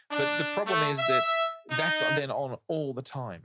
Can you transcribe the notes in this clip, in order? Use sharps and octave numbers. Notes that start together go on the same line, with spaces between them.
D4
A3
E5
D#4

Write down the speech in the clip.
But the problem is that that's then on all the time.